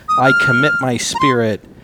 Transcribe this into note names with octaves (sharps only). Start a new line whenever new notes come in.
D#6
F6
A#5
C6